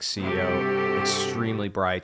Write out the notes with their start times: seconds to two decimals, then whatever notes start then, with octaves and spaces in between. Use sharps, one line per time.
0.19 G2 C3 F#4 G4 A4